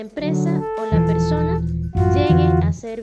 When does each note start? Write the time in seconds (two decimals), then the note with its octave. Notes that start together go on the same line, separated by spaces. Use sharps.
0.19 D3 F#3
0.59 A4
0.92 D#1 E3 F3
1.95 A1 F#2 F4 F#4
2.30 F2 D3 E3